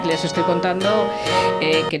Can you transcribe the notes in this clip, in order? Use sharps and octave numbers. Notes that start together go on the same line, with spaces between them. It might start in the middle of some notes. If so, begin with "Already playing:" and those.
Already playing: C#3 F#3 D#5
F#5
A#2 F#3
A#2 G#3 D#5
A#2 F#3 D#5
A#2 D#5